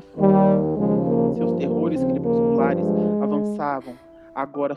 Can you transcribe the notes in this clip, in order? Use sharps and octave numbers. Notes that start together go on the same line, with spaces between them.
D#2 D#3 G3
D#2 C#3 F3 G#3
A#3
G2 F3 A#3
A#3
D#2 C#3 F3 C4
A#3
G2 F3
G#3